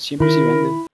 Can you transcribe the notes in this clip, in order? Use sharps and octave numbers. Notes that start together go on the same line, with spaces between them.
D#3 E4 A#4 B5